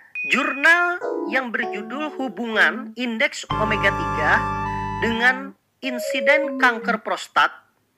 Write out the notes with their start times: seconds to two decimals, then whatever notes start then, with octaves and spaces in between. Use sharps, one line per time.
0.15 D#7
1.01 D4 E4 F4 G#4 A#4 B4
1.63 A3 F#4
2.54 A3
3.51 G#1 D3 G3 C#4 C5 A5 C6 D6
4.66 B5
5.84 D#5
6.04 C#5
6.21 C#5
6.44 C4
6.59 A#4
6.82 G3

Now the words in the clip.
jurnal yang berjudul Hubungan Indeks Omega 3 dengan insiden kanker prostat